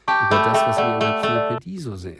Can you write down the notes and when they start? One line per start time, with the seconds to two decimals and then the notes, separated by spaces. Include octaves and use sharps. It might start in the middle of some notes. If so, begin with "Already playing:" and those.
0.08 G4 A5 C#6
0.31 A3 G5 B5
0.54 A3 E5 G5
0.77 A3 D5 F#5
1.01 A3
1.23 A3
1.36 D5